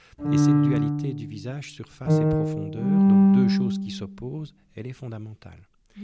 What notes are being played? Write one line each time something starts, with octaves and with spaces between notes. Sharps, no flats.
D3
D#3
G3